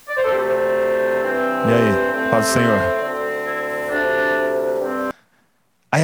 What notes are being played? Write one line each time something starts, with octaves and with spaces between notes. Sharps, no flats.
D5
C5
A4
D2 C3 A3 C4 G4
C5
G2 E3 C4
G4
A2 A3 C4
G4
A4
C5
D2 D3 C4
E4
D2 C3 A3 D4
G2 G3 C4